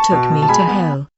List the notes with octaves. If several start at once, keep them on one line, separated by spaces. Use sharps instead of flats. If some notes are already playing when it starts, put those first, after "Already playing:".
Already playing: A5 C#6
B2
B2
A5
G#3 G#5 B5
B3